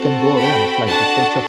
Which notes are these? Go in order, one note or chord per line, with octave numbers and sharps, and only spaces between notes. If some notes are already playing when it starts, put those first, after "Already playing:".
Already playing: C4 F#4 A4
G5 B5
D4 F#4 A4 F#5 A5